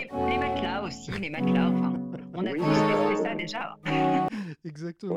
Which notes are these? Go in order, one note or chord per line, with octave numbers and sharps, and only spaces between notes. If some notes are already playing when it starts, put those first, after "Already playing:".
E2 B2 A3 C#4 F#4
C#3 F#3 B3
D#3 G#3 D#4 A4 C#5
D#3 F#3 C#4 F#4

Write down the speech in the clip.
les, matelas aussi, les matelas. Enfin, on a tous testé ça, déjà. Exactement.